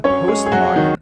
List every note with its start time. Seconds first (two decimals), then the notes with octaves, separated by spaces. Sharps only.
0.04 F#2 F#3 C#4 C#5
0.28 G#3 G#4
0.46 G#4
0.52 F#3 F#4
0.76 D#3 F#3 D#4